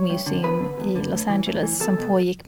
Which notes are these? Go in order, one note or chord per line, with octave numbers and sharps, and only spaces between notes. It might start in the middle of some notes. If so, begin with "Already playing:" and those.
Already playing: C#5
G2
D3
E2 B4
D3
E2
D3
A2
E3
A2
E3
E2 A4
B2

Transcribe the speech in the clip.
Museum i Los Angeles som pågick